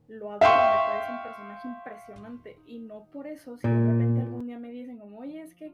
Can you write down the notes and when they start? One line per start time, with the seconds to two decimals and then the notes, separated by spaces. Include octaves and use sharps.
0.41 E5 F5 G5 C6 C#6
3.64 A#2